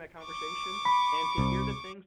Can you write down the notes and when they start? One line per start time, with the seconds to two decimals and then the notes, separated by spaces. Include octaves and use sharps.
0.23 C#6 D6
0.85 B5
1.38 C2